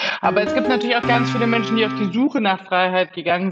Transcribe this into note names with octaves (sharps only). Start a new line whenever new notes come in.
F#3
D#4
G#4
C3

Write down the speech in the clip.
Aber es gibt natürlich auch ganz viele Menschen, die auf die Suche nach Freiheit gegangen